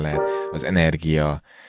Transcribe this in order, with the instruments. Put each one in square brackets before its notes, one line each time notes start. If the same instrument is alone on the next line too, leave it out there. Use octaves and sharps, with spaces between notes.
[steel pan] G4 A#4 D5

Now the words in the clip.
lehet. Az energia